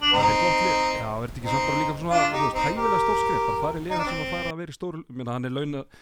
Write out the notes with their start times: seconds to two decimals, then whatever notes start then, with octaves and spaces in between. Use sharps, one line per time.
0.02 D4
0.13 C4 D#4
1.44 C4 D#4
2.10 D4 F4
2.32 D#4 G4
2.54 C4 D#4
2.77 G4 A#4
3.90 D#4
3.99 D4
4.07 C4